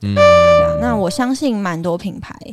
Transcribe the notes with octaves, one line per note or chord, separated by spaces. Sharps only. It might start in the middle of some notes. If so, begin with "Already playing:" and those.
D5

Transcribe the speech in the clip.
嗯，对啊，那我相信蛮多品牌，